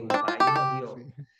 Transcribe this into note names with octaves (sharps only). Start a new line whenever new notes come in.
C4
D4
F4
G4
A4
G4